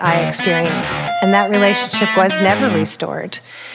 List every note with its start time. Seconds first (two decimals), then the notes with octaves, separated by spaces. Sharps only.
0.05 D#2
0.39 B3
0.64 B1
0.83 D2
1.08 F5
1.54 B3
1.94 A3
2.30 D#4
2.49 G#2